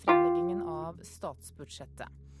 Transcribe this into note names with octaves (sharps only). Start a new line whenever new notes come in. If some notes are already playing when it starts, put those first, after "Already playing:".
F4 G4